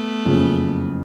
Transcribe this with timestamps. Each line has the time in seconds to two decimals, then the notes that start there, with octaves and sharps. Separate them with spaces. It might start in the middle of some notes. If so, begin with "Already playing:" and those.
Already playing: A3 B3
0.25 F#1 F2 C#3